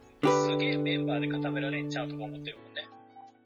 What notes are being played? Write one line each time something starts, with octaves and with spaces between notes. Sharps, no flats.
D3 G4 B4